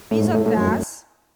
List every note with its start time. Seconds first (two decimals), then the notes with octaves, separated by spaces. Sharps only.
0.11 A2
0.21 G#2
0.34 A2
0.46 A2
0.57 F#2